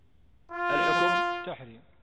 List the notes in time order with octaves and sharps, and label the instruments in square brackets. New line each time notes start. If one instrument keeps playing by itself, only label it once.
[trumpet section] F4